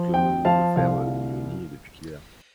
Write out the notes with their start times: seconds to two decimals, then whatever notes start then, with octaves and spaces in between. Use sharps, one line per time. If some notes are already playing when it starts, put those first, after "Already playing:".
Already playing: F3
0.14 F2 G5
0.45 F3 F5 A5
0.76 C2 F5
1.07 F4